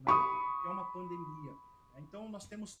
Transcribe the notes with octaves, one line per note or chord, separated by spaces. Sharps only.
B5 C#6 D#6